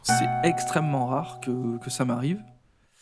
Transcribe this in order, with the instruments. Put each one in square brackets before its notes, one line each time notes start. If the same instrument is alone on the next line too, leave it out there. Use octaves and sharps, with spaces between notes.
[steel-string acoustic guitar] B2 A3 F#5 G5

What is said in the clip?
C'est extrêmement rare que, que ça m'arrive.